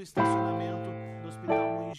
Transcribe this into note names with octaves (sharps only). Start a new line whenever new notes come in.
A2 G4 C5 F5 B5
E4 A4 D5 G5